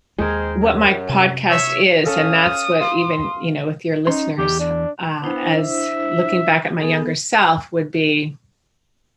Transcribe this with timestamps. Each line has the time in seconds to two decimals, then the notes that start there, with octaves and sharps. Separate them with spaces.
0.19 D#2 G#3 C4 D#4 G#4 A#4 C5
0.61 F#2
1.09 C3
1.50 C#5 E5
2.06 C#4 A4 F5 D#6
2.81 F5 C6
4.07 C#4 D#4 C6
4.38 E2 G4
4.60 D4
5.22 B3 D4 E4 C5
5.57 E5
6.81 B3 G#4 A4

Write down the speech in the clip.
what my podcast is. And that's what even you know with your listeners uh, as looking back at my younger self would be